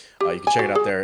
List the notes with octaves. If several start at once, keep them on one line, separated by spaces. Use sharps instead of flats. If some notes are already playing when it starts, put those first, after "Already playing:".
G4
G#5
F#4
G#4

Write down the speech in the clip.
uh, you can check it out there.